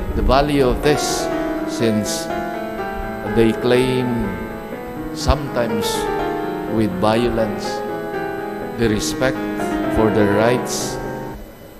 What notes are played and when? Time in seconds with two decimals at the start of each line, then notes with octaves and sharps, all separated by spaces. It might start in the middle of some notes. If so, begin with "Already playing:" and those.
Already playing: F#3 G#3 G#4
0.10 D3
0.34 D3
0.59 F3
0.83 B3 F#4
0.95 F4
1.08 E3
1.19 E4
1.31 E3 D#4
1.56 G3
1.81 C4 E4
2.05 E3
2.30 E3 F4
2.54 A3
2.78 G3 G4
3.02 A2
3.26 A2 G#4
3.51 E3
3.75 G#3 A4
4.00 A2
4.23 A2
4.49 E3
4.72 B3
4.96 D#3
5.21 D#3
5.46 G#3
5.69 A#3 A#4
5.82 A4
5.94 D#3 G#4
6.07 G4
6.19 D#3 F4
6.43 F#3
6.67 C4
6.91 B2
7.16 B2 G4
7.39 G#3
7.65 C4 G#4
7.88 E3
8.13 E3 G4
8.38 G#3
8.62 B3
8.87 D#3
9.11 D#3
9.35 G#3
9.59 F#3 F4
9.71 D#4
9.83 C3 E4
9.96 F4
10.07 B3 A#4
10.20 B4
10.31 D#3 A#4
10.45 F#4
10.57 G#3
10.81 C3
11.05 C4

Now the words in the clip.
the value of this since they claim sometimes with violence the respect for their rights